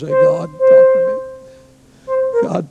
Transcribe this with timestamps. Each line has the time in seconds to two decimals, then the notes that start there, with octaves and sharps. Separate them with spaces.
0.09 C5
0.59 C5
2.07 C5
2.33 A#4